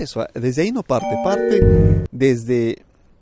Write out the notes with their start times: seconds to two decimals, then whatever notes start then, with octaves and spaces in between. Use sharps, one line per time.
1.00 A#3 D5 G5
1.29 F#4 A4 A#4
1.62 G1 E2 G#2